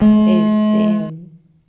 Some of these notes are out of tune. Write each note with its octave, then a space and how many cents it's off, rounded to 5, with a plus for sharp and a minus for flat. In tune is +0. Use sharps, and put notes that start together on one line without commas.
G#3 +45